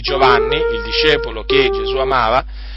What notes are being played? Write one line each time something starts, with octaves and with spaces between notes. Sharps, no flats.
F#4
G4
G#4
A4
A#4
G4